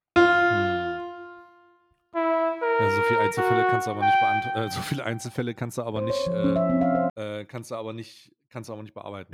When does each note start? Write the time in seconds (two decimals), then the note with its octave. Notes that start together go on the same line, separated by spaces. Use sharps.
0.16 F4
2.15 E4
2.63 A#4
3.38 F#4
4.02 G5
5.96 C5
6.10 C#5
6.26 F3
6.44 C#4
6.56 E5
6.70 C4
6.81 F5
6.95 C5